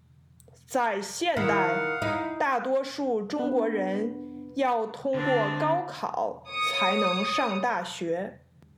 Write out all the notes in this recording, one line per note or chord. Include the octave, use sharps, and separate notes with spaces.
D#3 E4 F5 F#5
D#4 E4
B3 D4 B4 F#5
D3 C4 D4
C#5 D#6 C#7